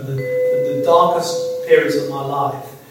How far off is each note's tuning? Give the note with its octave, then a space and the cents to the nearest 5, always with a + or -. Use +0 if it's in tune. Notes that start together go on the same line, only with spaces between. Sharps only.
B4 +35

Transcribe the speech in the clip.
the, the, the darkest periods of my life,